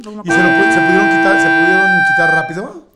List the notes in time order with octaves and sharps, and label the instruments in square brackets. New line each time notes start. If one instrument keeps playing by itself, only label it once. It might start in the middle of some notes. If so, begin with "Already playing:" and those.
[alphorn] E4 [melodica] G5